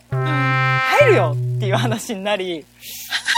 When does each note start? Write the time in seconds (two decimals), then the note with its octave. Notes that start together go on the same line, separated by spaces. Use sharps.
0.12 C3 C4
1.01 B2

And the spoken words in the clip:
うん。入るよっていう話になり